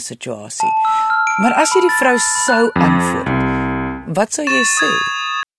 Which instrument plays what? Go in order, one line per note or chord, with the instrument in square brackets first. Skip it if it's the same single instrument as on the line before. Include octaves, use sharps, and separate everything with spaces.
[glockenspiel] A5
E6
F6
D7
B5
A6
B5
F#6
[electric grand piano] F2
C2
[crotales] C#6 A6 E7
D#6 G#6